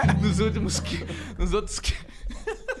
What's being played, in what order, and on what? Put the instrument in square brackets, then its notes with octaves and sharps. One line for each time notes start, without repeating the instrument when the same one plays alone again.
[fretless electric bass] E2 D3 F3 G3